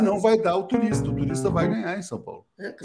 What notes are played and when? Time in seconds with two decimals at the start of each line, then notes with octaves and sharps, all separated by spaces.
0.74 A#3
0.91 B1 A#2 C#3
1.30 C3
1.46 E1 A1
1.60 D3 F3 F#3 G#3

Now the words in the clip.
senão vai dar o turista, o turista vai ganhar em São Paulo, é, claro.